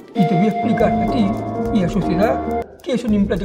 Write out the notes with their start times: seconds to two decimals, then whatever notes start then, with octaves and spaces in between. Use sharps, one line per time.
0.15 A#3 F5
0.63 A2
1.08 A1
1.55 A#3
2.01 D#2 F5
2.47 A#3